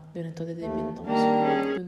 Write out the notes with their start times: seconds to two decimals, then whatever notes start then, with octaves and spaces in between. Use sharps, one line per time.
0.61 D#2 A3
1.06 D#3 G3 A#3 D4 A#5
1.43 C#4 G#4